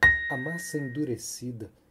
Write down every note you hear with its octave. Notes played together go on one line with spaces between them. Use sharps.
A#6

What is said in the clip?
a massa endurecida